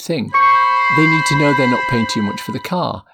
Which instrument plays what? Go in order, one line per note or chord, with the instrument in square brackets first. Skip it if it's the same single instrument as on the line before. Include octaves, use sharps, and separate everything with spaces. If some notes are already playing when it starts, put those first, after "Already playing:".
[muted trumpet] C5 [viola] B5 [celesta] C#6 C#7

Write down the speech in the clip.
thing. They need to know they're not paying too much for the car.